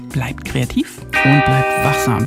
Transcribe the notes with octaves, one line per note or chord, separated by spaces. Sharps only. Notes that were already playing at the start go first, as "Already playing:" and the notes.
D#4 G4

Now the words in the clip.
Bleibt kreativ und bleibt wachsam.